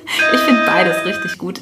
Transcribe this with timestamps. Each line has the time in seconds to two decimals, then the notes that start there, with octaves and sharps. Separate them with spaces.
0.19 E4 D#5 G6 G#6 D#7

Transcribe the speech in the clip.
Ich finde beides richtig gut.